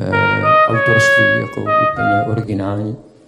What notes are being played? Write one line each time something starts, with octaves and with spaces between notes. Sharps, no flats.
A#4
D#5
C#5
D#5
F5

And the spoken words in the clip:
autorství jako úplně originální.